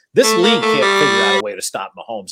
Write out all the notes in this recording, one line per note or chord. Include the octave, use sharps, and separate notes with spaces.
A3
A#3
A3
G3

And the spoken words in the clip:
This league can't figure out a way to stop Mahomes.